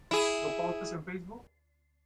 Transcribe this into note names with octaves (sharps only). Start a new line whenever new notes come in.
E4 G#4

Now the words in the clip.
lo pautas en Facebook,